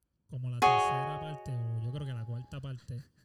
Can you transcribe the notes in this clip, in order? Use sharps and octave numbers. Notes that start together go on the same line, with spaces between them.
F#4 G#4 C#5 D#5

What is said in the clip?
como la tercera parte, o yo creo que la cuarta parte